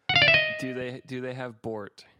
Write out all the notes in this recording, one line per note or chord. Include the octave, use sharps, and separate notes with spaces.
F#5
F5
D5
E5
D#5